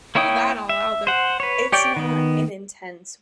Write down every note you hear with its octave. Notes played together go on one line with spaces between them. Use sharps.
A#3 E4 C#5 G5 D#6
E5
C5 F#5
B4 C#5
G4 C#5 D5 G5
D#3 B3